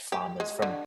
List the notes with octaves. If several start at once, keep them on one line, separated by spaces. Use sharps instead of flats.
G4
G#3
D3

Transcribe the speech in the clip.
farmers from